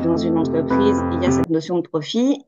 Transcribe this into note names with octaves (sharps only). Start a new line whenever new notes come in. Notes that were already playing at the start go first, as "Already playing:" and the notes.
Already playing: F2 D#5
A3
C3
F2 B4
F2
C3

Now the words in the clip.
dans une entreprise, il y a cette notion de profit.